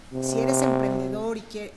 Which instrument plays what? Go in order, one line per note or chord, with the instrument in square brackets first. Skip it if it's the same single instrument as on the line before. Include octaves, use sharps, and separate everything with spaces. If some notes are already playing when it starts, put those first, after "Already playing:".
[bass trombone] C3